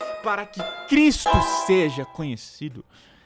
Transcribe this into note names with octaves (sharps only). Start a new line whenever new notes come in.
D#5
F5
E4 C5 F5 G5 G#5